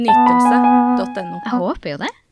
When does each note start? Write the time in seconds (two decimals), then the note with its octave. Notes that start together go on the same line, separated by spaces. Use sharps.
0.08 B3 A5
0.26 B5
0.45 G#5
0.64 G#5
1.52 B3